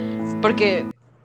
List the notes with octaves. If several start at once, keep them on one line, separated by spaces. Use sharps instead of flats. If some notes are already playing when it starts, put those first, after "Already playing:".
Already playing: A2 E3 B3 B4
E3
B3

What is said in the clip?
Porque